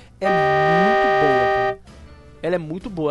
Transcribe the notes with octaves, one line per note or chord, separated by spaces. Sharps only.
G4 D#5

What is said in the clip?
é muito boa, cara. Ela é muito boa.